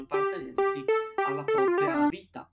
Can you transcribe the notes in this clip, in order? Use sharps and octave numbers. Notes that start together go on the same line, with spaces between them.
G4
G4
A4
G4
A4
G4
F4
G4
E4
D4